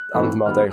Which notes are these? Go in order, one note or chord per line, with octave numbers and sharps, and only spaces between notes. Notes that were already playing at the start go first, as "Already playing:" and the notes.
Already playing: F#6
G#2 E3 A3 C4
D#3 G3 B3 F6